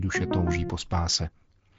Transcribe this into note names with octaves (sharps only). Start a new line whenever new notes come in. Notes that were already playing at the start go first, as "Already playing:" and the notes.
C#2 B2 G#3 B3 F#4
D#4
C#3 F3 F4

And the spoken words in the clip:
duše touží po spáse.